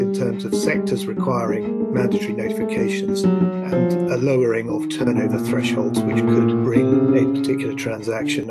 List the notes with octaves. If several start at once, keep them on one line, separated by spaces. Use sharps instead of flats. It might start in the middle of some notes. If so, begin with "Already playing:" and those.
Already playing: G3
G#3
G#3
G3
F#3
G#3
A#3
A3
G3
G#3
A3
A3
G3
G3
F#3
F#3
F3
D#3
B2
A2
A#2
B2
A#2
A2
A#2
A#2
C3
C#3
C#3
D3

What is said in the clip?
in terms of sectors requiring mandatory notifications and a lowering of turnover thresholds, which could bring a particular transaction